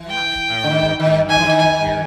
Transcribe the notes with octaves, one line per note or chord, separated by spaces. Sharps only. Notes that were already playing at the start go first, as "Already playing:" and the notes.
Already playing: E3
G5
D3
D#3
D#3
D#3 G#5
E3
D#3
G#5